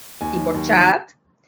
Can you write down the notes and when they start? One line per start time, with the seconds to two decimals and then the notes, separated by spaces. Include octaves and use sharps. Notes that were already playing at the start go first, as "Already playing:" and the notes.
0.21 D#2 G#5
0.38 D#3 F#3
0.54 D#2
0.70 D#3 F#3